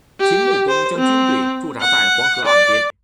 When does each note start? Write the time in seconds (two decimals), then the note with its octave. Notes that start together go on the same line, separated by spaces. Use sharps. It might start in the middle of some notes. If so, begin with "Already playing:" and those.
0.20 G4
0.68 C5
0.98 C4
1.81 F#5
2.45 D5